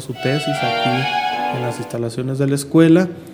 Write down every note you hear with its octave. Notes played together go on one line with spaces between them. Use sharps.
E5 F#5
A#3 D4 F#4 F5 G5
F#5 G#5
B3 D4 F4 A4